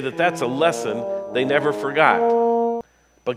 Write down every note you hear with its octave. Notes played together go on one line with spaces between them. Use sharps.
E3
A#2
G3
G#2
A#3